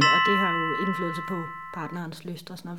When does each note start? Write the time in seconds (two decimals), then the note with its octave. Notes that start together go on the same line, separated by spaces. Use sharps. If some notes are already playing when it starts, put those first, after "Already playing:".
0.01 C6 E6 A6 B6 E7 F#7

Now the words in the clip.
Øh, og det har jo indflydelse på partnerens lyst og sådan noget.